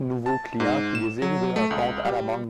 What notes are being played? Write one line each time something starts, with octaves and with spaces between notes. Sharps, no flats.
A5
G#2
E7
F#3
A3
C#2
G3